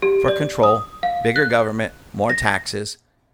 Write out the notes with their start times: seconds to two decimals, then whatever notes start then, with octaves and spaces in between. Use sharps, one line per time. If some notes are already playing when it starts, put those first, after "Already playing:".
0.02 G4
0.28 D5
0.63 D#6
1.03 F5
1.36 F#6
2.30 A#6